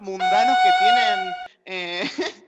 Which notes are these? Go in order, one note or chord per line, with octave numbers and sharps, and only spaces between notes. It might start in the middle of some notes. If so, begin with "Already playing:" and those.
F#5